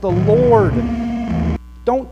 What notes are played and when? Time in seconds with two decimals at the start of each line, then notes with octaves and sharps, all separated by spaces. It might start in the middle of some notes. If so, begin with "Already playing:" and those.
0.09 A2 D#3 F#3
0.35 C#2 A#2
0.52 C#2 G#2
0.73 A#3 B3
1.28 D#2 E3 F3 A3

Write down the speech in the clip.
the Lord? Don't